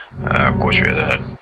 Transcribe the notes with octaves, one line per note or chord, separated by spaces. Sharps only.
F#1 B1 F#3 G3